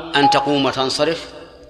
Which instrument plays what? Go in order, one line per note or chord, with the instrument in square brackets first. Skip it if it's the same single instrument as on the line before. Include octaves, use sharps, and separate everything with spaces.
[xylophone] G#5